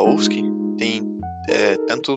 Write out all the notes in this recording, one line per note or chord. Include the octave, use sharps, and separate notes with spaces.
G#3 D#4 F4 G4
F2 F#5
D#4 G4 A4 A#4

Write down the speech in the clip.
a UFSC, tem é, tanto